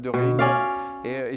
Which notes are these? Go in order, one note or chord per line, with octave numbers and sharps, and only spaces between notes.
B2
C#4 D5 F5